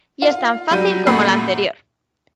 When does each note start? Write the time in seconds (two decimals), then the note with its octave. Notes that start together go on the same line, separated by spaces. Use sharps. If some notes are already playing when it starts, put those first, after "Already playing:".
0.22 F4
0.71 F#3 G3 G6 D#7
1.07 F#2 A#2 A3 F#5 B5 C7